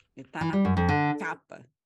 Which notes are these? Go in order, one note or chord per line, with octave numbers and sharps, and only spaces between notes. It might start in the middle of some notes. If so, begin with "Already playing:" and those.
E3
G3
F#2
F2
D3